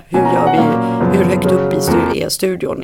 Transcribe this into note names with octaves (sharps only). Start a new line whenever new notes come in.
B2 A#3 C#4 G#5
A#5
A#5
F#5
A#2 F#3 A#3 C#4 F5
F#2 C#3 F3 B3
C#3 F#3 C#4
F2 F3 A#3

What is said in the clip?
Hur gör vi? Hur högt upp i stu är studion?